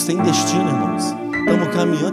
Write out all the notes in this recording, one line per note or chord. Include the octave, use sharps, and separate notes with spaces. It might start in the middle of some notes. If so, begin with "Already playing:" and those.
A2
B6
G#3